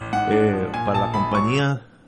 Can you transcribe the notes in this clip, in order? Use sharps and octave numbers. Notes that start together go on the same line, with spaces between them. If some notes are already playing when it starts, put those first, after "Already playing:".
Already playing: A1
G#2 F#5
D4
F3
A#2 G#5
A#1 A5
A#1 B5
F#3 C#6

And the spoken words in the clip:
Eh, para la compañía